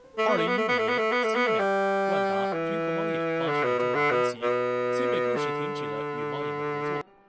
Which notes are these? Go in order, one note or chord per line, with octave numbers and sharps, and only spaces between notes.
A3
B3
A3
B3
A3
B3
A3
B3
A3
B3
A3
B3
A3
G3
E3
D3
B2
B2
D3
B2
B2
D3